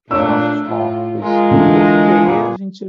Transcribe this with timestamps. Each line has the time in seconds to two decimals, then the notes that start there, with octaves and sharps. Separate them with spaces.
0.11 A#2 A3 D4 C#5 E6
0.65 A2 F4
1.20 G#3 F4 A#4
1.51 D3 E3
2.25 A#2 A#3 B3 G#4